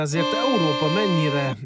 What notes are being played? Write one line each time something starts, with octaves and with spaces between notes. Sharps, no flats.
D4 C5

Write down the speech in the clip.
azért Európa mennyire